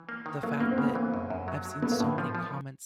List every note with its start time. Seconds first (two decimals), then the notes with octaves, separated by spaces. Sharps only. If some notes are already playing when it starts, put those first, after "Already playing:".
Already playing: E3
0.09 A#3
0.26 D#3
0.43 F#3 A#3
0.60 A#3 B3
0.71 C4
0.78 C#3 B3
0.95 E3 A#3
1.14 F#2
1.30 F#2
1.48 F#3
1.65 F#3
1.82 F#3 B3
1.92 A#3
2.00 A2 B3
2.18 F3
2.35 F3